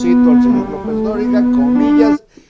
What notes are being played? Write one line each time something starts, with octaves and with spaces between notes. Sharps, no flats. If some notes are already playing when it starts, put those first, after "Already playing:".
Already playing: B3
G3
A3
B3
D4